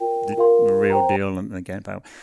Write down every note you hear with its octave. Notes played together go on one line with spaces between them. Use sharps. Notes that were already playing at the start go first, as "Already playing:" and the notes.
Already playing: F4 A#4 G5
F4 A#4 F5 C6
C5 G5 A#5